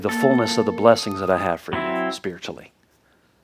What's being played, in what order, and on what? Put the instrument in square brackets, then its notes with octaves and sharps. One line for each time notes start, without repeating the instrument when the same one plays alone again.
[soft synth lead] A#3 [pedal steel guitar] A4
[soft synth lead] D#6
[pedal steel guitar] F#3 C4 E4 [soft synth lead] E6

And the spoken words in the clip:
the fullness of the blessings that I have for you spiritually.